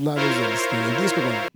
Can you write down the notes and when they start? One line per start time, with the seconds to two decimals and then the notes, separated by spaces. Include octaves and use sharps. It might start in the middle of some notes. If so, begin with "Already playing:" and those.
0.15 E4 F4 A#4 C5 C#5 F5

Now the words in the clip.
lados del, este, del disco. Bueno,